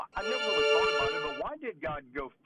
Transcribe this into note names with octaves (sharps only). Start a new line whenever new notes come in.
A4 D5 F6